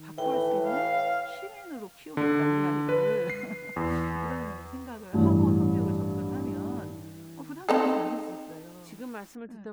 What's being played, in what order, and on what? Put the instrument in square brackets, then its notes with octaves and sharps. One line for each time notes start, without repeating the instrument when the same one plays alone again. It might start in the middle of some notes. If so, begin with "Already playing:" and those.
[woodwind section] A2 E3 [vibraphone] G5
[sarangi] F5
[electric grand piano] D3
B4
C7
E2
[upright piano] A1 G2 E3
[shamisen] C4 D#4 A4